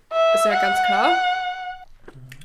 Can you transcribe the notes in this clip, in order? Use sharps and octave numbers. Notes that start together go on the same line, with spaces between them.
E5
F#5